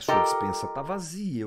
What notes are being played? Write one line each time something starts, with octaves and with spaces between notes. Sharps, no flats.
F4 G4 A4 A#4 D#5 G5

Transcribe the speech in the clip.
sua dispensa está vazia.